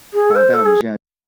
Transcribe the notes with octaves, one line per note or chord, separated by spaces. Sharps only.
G#4
A4
C5
A4
G#4